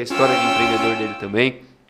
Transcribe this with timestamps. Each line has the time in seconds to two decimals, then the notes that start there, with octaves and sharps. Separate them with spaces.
0.10 C#4 F4 G5 E6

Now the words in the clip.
a história de empreendedor dele também.